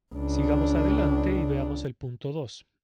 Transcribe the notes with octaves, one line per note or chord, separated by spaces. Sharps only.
C#2 D4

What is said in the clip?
Sigamos adelante y veamos el punto 2.